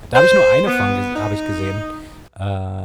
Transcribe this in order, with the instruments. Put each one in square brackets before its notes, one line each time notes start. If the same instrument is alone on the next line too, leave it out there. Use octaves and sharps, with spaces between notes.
[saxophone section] C5
B3
D#4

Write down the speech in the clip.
Da habe ich nur eine von, habe ich gesehen. Äh,